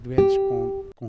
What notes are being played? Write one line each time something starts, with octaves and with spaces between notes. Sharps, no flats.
G4